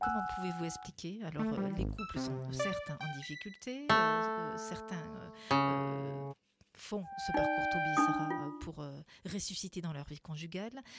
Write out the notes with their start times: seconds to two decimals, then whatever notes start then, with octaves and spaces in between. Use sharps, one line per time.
0.01 F#5 G#5 E6 F#6
1.39 A3
1.57 G3
1.78 G#1
1.98 E6
2.16 C3
2.59 D5
3.01 G5
3.22 B6
3.89 A3
5.51 C#3
7.05 G5
7.34 D#4 D5
7.97 D4 D#4 D#6
8.30 F4